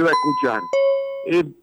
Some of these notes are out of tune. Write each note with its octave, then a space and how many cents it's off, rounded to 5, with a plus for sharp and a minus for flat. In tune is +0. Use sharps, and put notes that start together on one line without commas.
B5 +35
C#5 -20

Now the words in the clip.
va a escuchar. Eh,